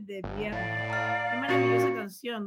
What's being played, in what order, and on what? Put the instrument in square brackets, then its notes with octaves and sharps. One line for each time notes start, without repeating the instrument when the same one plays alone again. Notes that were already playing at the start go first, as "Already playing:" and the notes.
[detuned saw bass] G1
[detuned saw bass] A2 [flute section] D5 F5
[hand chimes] A#5 F6
[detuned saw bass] A#2 [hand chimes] C#4 C#6 C#7 [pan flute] F#4